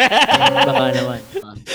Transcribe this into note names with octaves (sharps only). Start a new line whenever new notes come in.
C3 C4 C#4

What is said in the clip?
Baka naman.